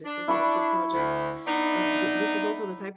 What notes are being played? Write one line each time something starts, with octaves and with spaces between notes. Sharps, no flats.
D4
E4 B5 C#6
D2
B3 D4 D#4